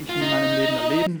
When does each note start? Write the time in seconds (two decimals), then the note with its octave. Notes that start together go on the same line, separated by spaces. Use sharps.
0.09 F4
0.22 D#4